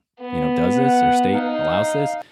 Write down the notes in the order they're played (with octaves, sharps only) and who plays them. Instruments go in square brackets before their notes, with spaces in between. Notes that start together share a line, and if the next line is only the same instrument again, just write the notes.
[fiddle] B3
[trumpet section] F#5
[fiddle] D#4 [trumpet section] F5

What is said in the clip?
you know does this or state allows this.